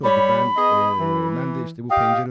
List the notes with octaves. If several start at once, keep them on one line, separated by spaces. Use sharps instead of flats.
G3 C#5 B5
B3 G#4 D#5
E3
G4 D#5 F5 G5